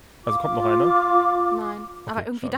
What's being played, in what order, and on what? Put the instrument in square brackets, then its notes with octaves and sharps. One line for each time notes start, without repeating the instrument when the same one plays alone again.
[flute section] F4 D6